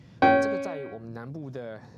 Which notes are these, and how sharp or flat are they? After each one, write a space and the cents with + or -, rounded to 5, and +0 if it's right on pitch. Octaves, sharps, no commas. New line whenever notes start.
C#4 +0 G5 -25